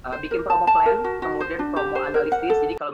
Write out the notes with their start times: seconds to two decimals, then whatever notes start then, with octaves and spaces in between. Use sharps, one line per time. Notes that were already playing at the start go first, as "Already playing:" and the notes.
0.12 C5
0.31 A#4
0.50 A5
0.67 A5
0.86 A#4
1.04 F#4
1.22 F#4
1.40 C5
1.59 D4
1.76 G4
1.95 C5
2.14 A#4
2.32 F#5
2.50 A4